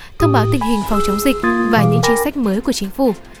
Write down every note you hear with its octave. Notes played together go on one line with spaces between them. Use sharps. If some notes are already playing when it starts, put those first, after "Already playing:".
A2 G4 D#6
G#5 B5
G#4 E6
A#3 F4 C6 D#6 G#6 A6
B2 E3 G#4 F5 D6
A#4 G5 G#5 B5 D6 A#6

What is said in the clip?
thông báo tình hình phòng chống dịch và những chính sách mới của chính phủ.